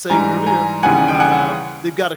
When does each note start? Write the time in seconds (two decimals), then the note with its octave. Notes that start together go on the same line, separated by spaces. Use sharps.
0.10 G#2 E3 G3 G#5 A#5
0.46 G#5 A#5
0.83 D#2 C#3 E3 G3 F#5 G#5
1.08 G5
1.20 F#5 G#5